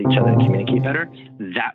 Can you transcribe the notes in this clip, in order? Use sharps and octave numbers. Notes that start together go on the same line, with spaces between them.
C3
A#2
A#2
C3
C3